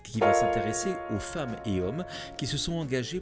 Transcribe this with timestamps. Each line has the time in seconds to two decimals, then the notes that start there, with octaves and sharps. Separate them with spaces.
0.21 F4 A4 A#4 C#5 D#5 F5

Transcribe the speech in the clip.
qui va s'intéresser aux femmes et hommes qui se sont engagés